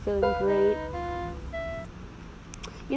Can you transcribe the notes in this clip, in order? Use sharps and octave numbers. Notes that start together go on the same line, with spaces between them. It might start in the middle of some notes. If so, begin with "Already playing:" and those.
B4 F5
D#4
F4
E5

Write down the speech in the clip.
feeling great. You